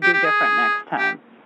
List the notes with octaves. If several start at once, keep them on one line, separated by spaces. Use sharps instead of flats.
G4
G4
G#4
G4